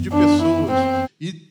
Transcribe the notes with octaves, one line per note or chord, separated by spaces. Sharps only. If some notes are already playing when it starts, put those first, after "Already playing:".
Already playing: F#2 E3 B3
D4
E4
C4